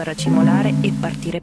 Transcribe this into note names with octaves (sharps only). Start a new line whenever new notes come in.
D#3
C4
G#3
D3
C#4